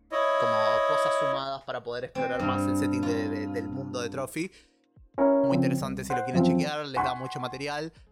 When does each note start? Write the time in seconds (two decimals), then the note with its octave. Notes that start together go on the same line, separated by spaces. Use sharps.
0.12 E4 C#5 D#5
2.15 C4
2.39 G2
3.03 F4
5.18 C#4 E4 A#4 C#5
5.52 C#3 F3 C4
5.81 C2
6.10 C5 F#5
6.33 F#2 E3 F3 C4
6.96 F#5 G#5 C6 C#6 F#6 B6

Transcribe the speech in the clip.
como cosas sumadas para poder explorar más el setting del mundo de Trophy. Muy interesante si lo quieren chequear, les da mucho material,